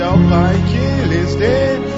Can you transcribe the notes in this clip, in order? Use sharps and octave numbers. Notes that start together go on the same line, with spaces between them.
F#1 F3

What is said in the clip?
ao Pai que lhes dê